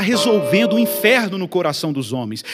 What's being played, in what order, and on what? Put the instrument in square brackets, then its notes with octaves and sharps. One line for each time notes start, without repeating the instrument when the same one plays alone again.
[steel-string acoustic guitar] F3 G#3 A#3 D#4 D5 E5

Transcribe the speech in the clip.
resolvendo o inferno no coração dos homens.